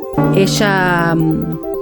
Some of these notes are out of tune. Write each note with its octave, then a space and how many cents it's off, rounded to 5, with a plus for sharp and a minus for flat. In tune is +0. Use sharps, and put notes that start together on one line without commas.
D3 +45 A#3 -10 C#4 +40